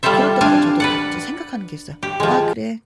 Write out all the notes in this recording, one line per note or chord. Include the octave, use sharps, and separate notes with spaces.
G3 F4 A4 C5 E5
C4 D4 F5 G#5
B4 D5 F#5
G4
F3 G#3